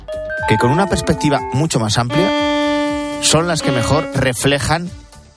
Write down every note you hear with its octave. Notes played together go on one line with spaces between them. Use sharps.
D#5
G6
A5
F4
E5
A4
C4
A5
G4
G5
D4
C#4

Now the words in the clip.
que con una perspectiva mucho más amplia son las que mejor reflejan